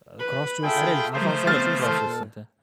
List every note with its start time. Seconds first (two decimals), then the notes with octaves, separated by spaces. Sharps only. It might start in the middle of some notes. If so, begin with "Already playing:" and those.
0.19 B4 B5
0.63 F4 G#4 A4 E5 G5
1.13 C#3 F3 A3 A#4 C5
1.47 B3 C4 F6 A6
1.81 A4 C5 A5